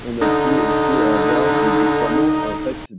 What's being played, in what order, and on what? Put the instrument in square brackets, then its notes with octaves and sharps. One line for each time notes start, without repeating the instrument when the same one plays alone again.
[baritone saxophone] D3 [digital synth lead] D#4